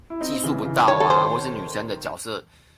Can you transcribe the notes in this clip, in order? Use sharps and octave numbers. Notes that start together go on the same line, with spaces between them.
E4
C4 D#4
C#3 E3
C#3 E3
C3 D#3 C#5
A4
C5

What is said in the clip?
技术不到啊，或是女生的角色